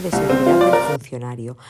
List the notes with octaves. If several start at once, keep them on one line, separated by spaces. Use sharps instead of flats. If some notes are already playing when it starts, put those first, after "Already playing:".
C2
C4
F4
D5
A#4